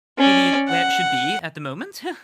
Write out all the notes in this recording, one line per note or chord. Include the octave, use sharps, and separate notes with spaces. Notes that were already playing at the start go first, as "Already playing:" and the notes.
C#4 D5
F#5